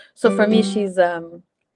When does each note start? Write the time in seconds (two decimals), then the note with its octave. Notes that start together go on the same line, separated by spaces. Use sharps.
0.24 G3 B4 D5
0.51 G3 F#4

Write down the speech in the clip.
So for me, she's um,